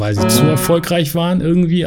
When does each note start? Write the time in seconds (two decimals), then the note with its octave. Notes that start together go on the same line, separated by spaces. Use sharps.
0.18 A2 F#3
0.34 B2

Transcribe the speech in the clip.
weil sie zu erfolgreich waren irgendwie.